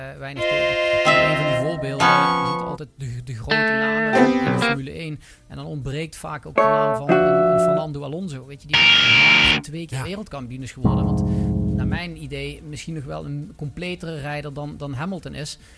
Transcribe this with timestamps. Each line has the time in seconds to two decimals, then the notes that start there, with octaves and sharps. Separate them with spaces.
0.37 F4 C5 D#5
1.05 D#3 C4 E5
2.00 F3 B3 C#4 C#6
3.51 A3
4.13 B3 C4 G4
4.47 B1
4.62 A#3
6.58 A3 C#5
7.09 F3 D4 F#4 E5
8.74 D2 A#4
10.84 C2 F2 G#2